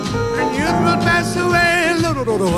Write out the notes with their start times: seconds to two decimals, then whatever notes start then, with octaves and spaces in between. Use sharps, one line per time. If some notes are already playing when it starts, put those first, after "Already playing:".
Already playing: C#3
0.14 A#4
0.40 A4
0.66 A2 E3 G3 F4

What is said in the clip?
will pass away.